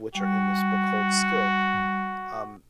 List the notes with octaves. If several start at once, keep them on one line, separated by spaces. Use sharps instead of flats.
G3 F#4